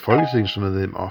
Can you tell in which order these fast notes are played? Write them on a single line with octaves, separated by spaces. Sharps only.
F#5 D#5 G#5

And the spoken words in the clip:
folketingsmedlemmer